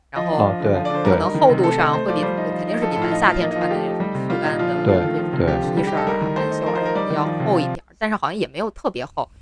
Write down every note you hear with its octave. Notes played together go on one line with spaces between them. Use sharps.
F3 D#5
D4
F3
D3
F3
D5
D3 C5
G3 A#4
D#4
D#3
C3
A3 A4
D#4
A3 C5
F3 D5
G3 C5
D#4
F3
D#4
F3 A4
A4
A2
F4
F3 D#4
D#4 F4
A#3 D#4
D#4
F3
F4
A3 G4
D#4
G3
C3
G3 F4
A#2 D#4
F3 F4
D3
A3 F4
D#3
F3
C3
F3 G4
D3
G3 G4
G4
D#4 A4
G3 A#4
D#3
A3 C5
D#4
F3 A#4
C5
D#4 A#4
G3 D5
D#3
F3
C3
F3